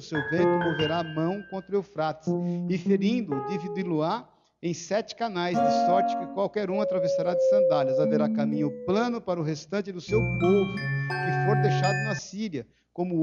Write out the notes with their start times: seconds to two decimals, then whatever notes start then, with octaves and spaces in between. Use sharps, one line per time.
0.15 G#6
0.38 F3
0.61 G6
0.79 F7
2.27 F3
2.86 G3
3.32 G#4
5.54 A#3 C#4 F5
6.69 C#5
7.25 C5
8.03 A3
8.52 B4
10.09 B1 F3 D7
10.40 G3 C#6 E6
10.77 C#3 A6 C7
11.10 F#4 A5 G6
11.84 A6 D#7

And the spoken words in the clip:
seu vento moverá a mão contra Eufrates, e ferindo-o, dividi-lo-á em sete canais, de sorte que qualquer um atravessará de sandálias. Haverá caminho plano para o restante do seu povo, que for deixado na Síria, como